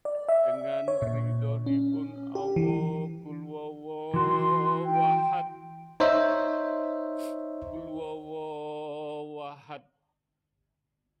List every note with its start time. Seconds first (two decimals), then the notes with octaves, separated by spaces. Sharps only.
0.05 D5
0.29 E5
0.88 C#5
1.02 A#2
1.66 C#4
2.35 G4
2.56 E3
4.14 E3 F#4 C6
4.85 G5
6.00 D#4 C5 C#5 E5